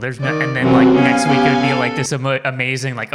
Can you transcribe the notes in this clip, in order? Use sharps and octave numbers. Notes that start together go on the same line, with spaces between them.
D#3 D5
F#2 C3 E3 C4 F#4
B3 C#4 F5 G#5
B3 C#4 G4
A4